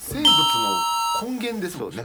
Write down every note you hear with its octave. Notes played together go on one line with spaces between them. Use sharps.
A#5 E6 G7